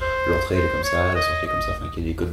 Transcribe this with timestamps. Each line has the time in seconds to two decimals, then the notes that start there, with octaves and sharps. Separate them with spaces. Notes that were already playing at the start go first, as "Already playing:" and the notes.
Already playing: C5
0.53 C5
0.84 C#5
1.16 D#5
1.47 D#5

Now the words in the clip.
l'entrée est comme ça, la sortie est comme ça, enfin, qu'il y a des codes